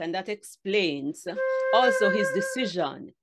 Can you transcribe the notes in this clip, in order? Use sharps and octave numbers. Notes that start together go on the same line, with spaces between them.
C5